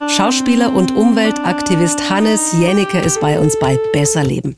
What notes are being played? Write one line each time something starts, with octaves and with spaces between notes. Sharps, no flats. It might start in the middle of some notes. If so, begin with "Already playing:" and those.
Already playing: D4
C4
D4
D#4
G4
A4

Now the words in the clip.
Schauspieler und Umweltaktivist Hannes Jennecke ist bei uns bei Besserleben.